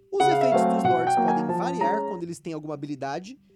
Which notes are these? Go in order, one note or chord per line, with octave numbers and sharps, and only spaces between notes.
C#3 F#5
F5
E5
F#3 A3 C4 F5
B2 F#5
G5
F#3 A#3
G#5
G#5
F3 A5
G#3 C#4 A#5